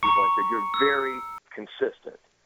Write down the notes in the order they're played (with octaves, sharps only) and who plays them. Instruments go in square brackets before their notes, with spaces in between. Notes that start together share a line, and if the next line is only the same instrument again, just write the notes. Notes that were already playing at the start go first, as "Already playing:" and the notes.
[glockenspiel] A#5 C#7 [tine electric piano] C#6
[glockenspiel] E6